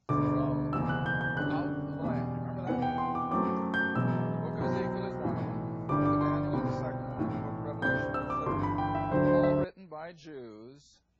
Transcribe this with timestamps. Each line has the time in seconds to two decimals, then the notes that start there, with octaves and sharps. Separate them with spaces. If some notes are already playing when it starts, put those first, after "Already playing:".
0.09 E1 D2 D3 D6
0.73 F#1 E2 B2 E6
0.89 F#6
1.06 G6
1.21 G6
1.37 F#2 D3 G3 D4 F#6
2.02 E2 B2 G3
2.67 E2 C3 E3 B3 F#5
2.82 G5
2.98 C6
3.15 D6
3.31 F#2 F#3 A3 C4 D6
3.74 G6
3.95 E1 E2 B2 F#3 E6
4.60 C2 B2 F#3 C4
5.24 B1 A2 E3
5.89 G1 G2 D3 G3 D6
6.05 D6
6.21 C6
6.53 C2 B2 G3 C4
7.17 B1 A2 E3 A3
7.82 D2 C3 G3 C4 G6
8.14 E6
8.30 D6
8.46 G1 G2 E3 C6
8.63 B5
8.78 G5
8.95 E5
9.11 D2 D3 F#3 C5
9.27 C5
9.43 E5